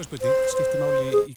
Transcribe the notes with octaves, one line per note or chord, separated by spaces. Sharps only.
C5
C5
G#4